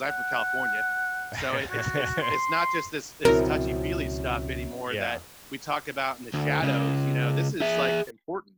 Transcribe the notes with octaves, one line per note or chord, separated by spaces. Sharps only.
F#5
F#4
C6
C#2 F#2 B2 F3 C4 E4 A#4
D2
C#2 C#3
G#4 E5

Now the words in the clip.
right. I'm from California. So it, it's, it's, it's, not just this, this touchy feely stuff anymore yeah. that we talk about in the shadows, you know, this is like important.